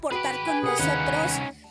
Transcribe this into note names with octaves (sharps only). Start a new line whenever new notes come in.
F#4 G#4 B4 G5
G#5
C2 G4 G#4 A#4 F#5
D#2 C#3 C#4 D#4 B4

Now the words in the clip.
portar con nosotros